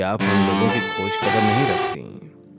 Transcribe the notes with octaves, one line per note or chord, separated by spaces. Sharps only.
G2
A4 A5
F#4 G4